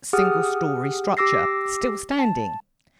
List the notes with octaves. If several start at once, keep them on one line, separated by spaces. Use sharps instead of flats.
G4 G#4 F#5 D#6 F6
G4 D6 E6 A#6 C7
A5